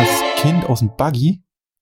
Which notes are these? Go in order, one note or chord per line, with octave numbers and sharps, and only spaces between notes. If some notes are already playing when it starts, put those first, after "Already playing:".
Already playing: C#4 F4 A4
D5 E5